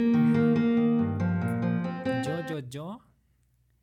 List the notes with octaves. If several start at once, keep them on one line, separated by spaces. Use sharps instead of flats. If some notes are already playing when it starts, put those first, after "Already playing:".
Already playing: A#3
D#3
A#3
A#3
D#3
G2
F3
A#2
F3
C4
C4
C4